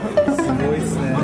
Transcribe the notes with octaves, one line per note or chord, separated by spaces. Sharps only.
D5
C#4
E4
C4
C#5